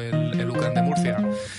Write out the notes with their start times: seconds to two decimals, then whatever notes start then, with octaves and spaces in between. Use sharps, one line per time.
0.12 D#3 D#5
0.34 F3
0.54 D#3 C5
0.65 D#5
0.76 F3 F5
0.92 F5
0.97 F3
1.07 D#5
1.18 G#3
1.23 C5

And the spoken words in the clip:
el, el UCAN de Murcia.